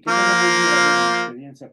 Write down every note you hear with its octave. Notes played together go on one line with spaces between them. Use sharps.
F3 A#3